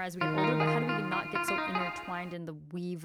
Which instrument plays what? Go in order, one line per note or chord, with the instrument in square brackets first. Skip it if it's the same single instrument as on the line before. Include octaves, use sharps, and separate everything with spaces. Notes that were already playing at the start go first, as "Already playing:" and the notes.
[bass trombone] D#3 [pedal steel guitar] F4
[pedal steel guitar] D#4
F4
G#4
F4
F4
F4
F4
F4
D#4
G#4
F4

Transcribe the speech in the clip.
as we get older, but how do we not get so intertwined in the weave